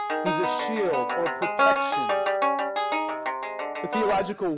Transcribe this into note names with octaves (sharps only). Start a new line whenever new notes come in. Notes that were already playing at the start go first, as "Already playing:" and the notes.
Already playing: G#4
D#3
D#4
B3
D3
D3
B3
C3
C3
G#3
C#4
C#4
G#4
G3
G3
C#4
G3
G#4
D#4
C3
C3
G#3
D3
D3
B3
F3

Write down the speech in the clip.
He's a shield or protection. The Theological